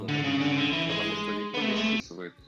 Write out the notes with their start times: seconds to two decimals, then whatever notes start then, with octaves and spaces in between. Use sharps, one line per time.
0.08 D3
0.24 C#3
0.41 D3
0.51 C#3
0.57 D3
0.73 E3
0.90 G#3
1.54 B3
1.61 A3
1.69 G#3
1.77 A3